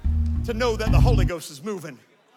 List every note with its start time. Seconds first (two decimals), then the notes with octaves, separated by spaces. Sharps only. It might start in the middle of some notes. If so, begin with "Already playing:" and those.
0.04 D#2
0.36 A#1
0.87 G1 C2